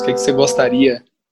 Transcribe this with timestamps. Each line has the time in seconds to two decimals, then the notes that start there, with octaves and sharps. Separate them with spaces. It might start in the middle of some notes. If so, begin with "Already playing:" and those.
Already playing: C3 A3 B3
0.28 E3 G3 A#3